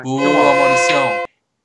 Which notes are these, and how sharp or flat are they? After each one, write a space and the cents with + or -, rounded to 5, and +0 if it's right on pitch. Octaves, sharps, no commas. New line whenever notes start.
F4 +0 C5 -35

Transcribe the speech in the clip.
Boa, Então, ó, Mauricião.